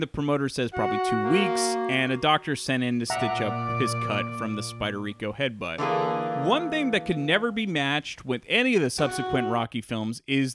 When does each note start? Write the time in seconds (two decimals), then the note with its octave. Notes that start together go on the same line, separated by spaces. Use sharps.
0.73 F#4 F#5
1.24 A#3
3.10 A#2 D5 E5 F#5 A#5
5.78 D3 E3 A#3 G#4
8.99 F#4